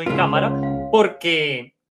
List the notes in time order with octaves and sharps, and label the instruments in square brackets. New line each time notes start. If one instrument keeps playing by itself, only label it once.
[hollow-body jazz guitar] C#2 C#3 G#3 B3 F4 [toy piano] A#4
[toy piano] C#5
F5